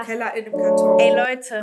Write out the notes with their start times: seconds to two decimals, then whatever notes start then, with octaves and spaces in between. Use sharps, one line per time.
0.53 F#3 A3 D4 C#5